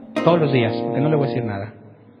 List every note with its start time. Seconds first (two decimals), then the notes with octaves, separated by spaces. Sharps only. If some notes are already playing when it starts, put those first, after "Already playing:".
0.16 A#2 C4 D#4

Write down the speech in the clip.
todos los días, porque no le voy a decir nada.